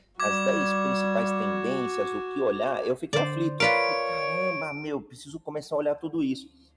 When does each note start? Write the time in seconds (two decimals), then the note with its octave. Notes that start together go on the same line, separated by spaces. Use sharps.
0.20 G3 F#4 D6 G#6
3.13 D3 C5 D5
3.60 F4 A#4 B4 C#5 D5 F5 D7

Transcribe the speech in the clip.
as 10 principais tendências, o que olhar, eu fiquei aflito. Falei, caramba, meu, preciso começar a olhar tudo isso.